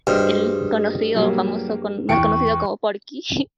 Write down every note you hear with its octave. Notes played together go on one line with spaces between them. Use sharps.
G2 F#4 G#4 C5 D#5 F6
F#3 G3 A#3
E2 G5 C#6 C#7 D7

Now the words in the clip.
el conocido, famoso, con, más conocido como Porky,